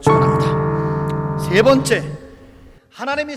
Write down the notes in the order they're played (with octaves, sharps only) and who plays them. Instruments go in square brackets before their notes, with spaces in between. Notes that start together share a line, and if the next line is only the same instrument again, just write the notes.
[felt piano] F1 C2 [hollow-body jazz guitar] D3 E3 G3 [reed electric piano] A4 C#6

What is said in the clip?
축원합니다. 세 번째 하나님이